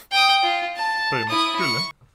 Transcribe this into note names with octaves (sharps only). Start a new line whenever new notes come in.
G5 D#6
F4
A5
E4 D#6
C#6